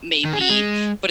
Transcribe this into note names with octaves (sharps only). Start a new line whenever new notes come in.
D#3
G#4
F#4
G#3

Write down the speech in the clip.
may be but